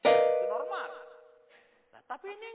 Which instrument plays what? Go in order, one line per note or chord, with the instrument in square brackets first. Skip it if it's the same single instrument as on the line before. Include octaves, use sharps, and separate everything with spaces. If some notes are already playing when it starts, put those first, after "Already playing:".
[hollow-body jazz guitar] A#4 B4 D5 D#5 F5